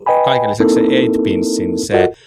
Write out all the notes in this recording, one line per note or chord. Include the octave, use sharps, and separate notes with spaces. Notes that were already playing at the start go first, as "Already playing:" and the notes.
B4 D#5 G5 G#5 B5
A#3 C4 D#4 E4 A4 A#4
F4 F#4 A4 A#4 D#5 F#5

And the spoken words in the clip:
kaiken lisäksi se 8-pinsin se